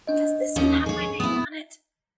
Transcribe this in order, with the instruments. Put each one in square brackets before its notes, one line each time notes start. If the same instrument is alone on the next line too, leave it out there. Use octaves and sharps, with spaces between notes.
[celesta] D4 D#5
[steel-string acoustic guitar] D#2 C#4 D#4
G#4 C#5
[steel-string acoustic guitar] B3 E4 [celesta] D#6